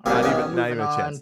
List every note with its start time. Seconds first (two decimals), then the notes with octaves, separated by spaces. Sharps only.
0.06 B1 A#2 G3 A#3 C4
0.23 B3 C#4